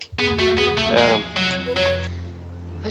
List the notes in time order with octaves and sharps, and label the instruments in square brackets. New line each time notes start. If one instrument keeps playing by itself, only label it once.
[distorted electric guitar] B3 [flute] G#4
[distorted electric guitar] A3 [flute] F#4
[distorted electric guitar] B3 [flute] G#4
[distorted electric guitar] A3
G#3
F#3
[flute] B4
[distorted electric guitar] F#3 [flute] C#5